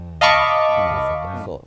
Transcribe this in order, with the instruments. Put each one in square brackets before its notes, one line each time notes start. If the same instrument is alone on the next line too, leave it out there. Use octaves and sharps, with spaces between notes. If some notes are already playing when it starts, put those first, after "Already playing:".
[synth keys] D#5 F5 A5 B5 C#6 D6